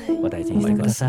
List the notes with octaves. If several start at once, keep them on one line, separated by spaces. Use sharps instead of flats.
E4
G#3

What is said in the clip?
お大事にし思てください。